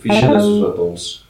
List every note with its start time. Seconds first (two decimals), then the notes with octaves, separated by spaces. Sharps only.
0.09 G#3
0.16 A3
0.22 C3
0.29 D4
0.35 G#3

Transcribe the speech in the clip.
Fusion is soos wat ons